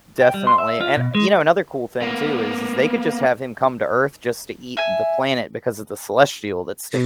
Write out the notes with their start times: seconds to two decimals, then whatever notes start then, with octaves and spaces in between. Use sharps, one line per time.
0.21 G5
0.34 G3
0.47 C6
0.58 E5
0.81 F4
0.97 B2
1.15 G#3
2.02 A#3 B3
4.77 E5 G#5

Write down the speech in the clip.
Definitely. And you know, another cool thing too is, is they could just have him come to Earth just to eat the planet because of the celestial that's mm-hmm.